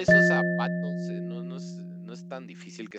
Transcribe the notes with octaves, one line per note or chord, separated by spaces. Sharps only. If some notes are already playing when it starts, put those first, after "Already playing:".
F3 D#5 A6